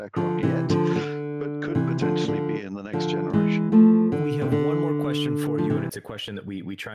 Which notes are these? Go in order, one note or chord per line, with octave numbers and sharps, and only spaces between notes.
D3 F3
C3 E3
D3 F3
D3
C3 E3
D3 F3
D3 F3
D3 F3
E3 G#3
F3 A3
D3
C3
D3
F3
C3 E3